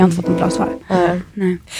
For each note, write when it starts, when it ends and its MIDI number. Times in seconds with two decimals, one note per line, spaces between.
0.22 0.72 57
0.22 0.72 60
0.22 0.72 63
0.22 0.72 64
0.22 0.72 71